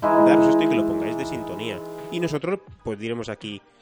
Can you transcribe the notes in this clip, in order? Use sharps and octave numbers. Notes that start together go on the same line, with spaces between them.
E3 G#3 D#4 E4